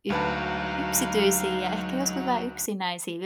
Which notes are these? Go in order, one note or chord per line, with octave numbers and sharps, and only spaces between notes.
D2 F#3 G#3 D#4 B4 F5 A5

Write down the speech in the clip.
y- yksityisiä ja ehkä joskus vähän yksinäisiä